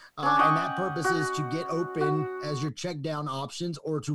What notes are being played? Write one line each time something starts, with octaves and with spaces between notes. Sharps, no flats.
C#4 D4
D#5 F#5 G5 C#6
F#4
F#4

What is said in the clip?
uh, and that purpose is to get open as your check down options or to